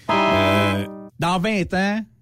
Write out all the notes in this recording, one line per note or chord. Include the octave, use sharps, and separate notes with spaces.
G3 D#4 E4 E5 G#5 C6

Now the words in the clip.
euh, dans 20 ans,